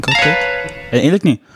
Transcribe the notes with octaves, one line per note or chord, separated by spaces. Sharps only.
B4 C#5 F5 A5 A#5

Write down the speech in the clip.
Kortrijk. En eigenlijk niet.